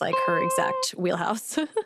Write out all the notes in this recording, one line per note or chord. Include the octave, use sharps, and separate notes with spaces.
C5